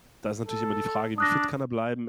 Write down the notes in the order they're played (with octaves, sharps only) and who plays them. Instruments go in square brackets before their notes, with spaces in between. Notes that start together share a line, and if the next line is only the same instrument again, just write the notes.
[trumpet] A4
[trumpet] D4 [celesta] D#6 F#6 A#6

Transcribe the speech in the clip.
da ist natürlich immer die Frage, wie fit kann er bleiben.